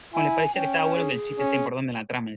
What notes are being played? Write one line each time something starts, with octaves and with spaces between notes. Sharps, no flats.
E4 G#5
C#4 G5
G#4
C#4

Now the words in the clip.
Como les parecía que estaba bueno que el chiste sea importante en la trama en